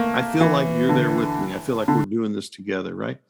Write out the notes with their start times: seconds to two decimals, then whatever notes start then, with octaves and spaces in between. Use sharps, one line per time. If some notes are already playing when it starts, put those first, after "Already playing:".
Already playing: A3 A#3
0.41 E3
0.89 D3
1.88 D3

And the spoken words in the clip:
i feel like you're there with me. I feel like we're doing this together right?